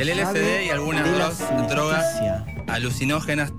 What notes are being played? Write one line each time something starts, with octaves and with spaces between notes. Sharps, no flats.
C4 C#4
E3 C4 C5
B4 D#5
G3 G#3 C#4 D#4 G4 G#4
F#3 A#3 D4 A#4 C#5 E5
C#3 E4 E5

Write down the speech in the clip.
El LSD y algunas drogas alucinógenas